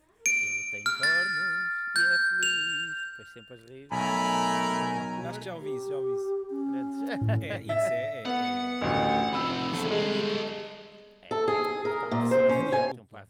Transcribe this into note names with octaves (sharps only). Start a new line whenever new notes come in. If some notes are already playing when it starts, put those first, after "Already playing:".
D7
F6
A6
G6
F7
B1 A3 A#4 G#5 A#5 B5
G4
C#4
A2
E5
B3 F#5
A1 D2
C3 F3 B5 E6
E2 A4
G3 G#3 A4
A4
G#4
A#4
A#2
C5
C#4
G#5